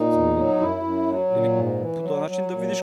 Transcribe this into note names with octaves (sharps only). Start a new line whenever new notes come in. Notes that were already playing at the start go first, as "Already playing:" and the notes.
Already playing: A#2 D#4
E2
F#3
F#2 E4
F#2
F#3
A#2
G#2
E3
F#3
F#3
A#2